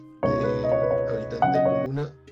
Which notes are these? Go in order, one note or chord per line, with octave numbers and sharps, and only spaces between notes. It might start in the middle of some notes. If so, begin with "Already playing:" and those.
C#2 B2 B3 D#4 C#5
B4
D#5
C#5
B4
C#5
C#3 F#3 C#4 F#5
D#5
C#5